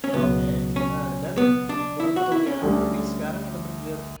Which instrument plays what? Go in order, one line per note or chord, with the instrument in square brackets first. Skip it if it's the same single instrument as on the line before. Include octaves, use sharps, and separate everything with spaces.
[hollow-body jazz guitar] C#4
[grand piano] C#2 B2 F#3 [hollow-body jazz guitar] B3
[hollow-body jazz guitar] C#4
B3
D4
E4
F#4
E4
C#4
[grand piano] D2 D3 G3 D4